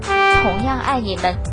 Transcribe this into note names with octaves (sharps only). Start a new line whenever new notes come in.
G4